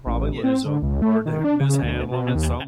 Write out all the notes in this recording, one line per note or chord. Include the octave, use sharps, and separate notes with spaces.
A1
C4
D3
C#2
A3
D#3
D4
C#3
D2
B2
D#2